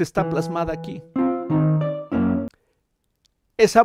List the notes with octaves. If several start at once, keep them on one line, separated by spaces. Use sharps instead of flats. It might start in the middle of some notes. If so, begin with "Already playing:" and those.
E3
C4 F4
D#3 C4 D#4
D5
F#2 C3 A#3 C#4 E4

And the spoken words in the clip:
está plasmada aquí. Esa